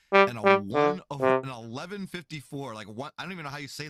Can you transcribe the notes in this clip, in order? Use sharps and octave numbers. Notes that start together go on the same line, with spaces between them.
G3
G3
D3
C3